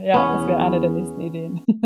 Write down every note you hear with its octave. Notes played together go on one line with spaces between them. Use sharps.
E2 B3 C#4